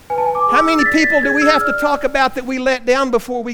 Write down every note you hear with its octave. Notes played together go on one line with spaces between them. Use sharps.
B4 G#5
A5
G#5
D6
G#4 D6
E6
A6
D5 B6
A6
G#4 G#6
E6
D5 F6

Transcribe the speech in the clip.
How many people do we have to talk about that we let down before we